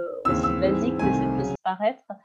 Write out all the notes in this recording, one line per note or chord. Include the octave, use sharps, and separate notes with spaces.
D#2 C#3 E3 C4 E6
E6
G#2 E3 G#3 C4
C2 C3 D#3 A3 C4 G#5
C#3 F#3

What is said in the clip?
aussi basique que ça puisse paraître,